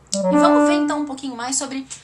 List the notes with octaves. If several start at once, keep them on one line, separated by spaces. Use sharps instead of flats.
G3
F#3
D4